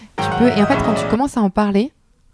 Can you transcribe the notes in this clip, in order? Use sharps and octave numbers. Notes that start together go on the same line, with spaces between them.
G#2 D#3 F#3 G5
F#5
E5
D#5
B1 A2 E3 G#3 C#4 E5
D#5
D5